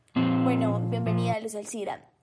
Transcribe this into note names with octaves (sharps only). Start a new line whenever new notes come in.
A#2 F3 C4
A#2 F3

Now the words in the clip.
Bueno, bienvenida Luz Alcira.